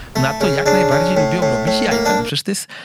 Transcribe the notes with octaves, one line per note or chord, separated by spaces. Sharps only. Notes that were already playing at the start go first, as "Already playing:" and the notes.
A3
C#3
C#3 D4
C#3
A2
A2
A2
A#3
D4